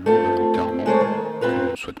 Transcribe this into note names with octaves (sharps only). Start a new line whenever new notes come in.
A3 C4 F4 A4
C4
G#3 A3 C5 C#5
D#3
C4 F4 B4 A#5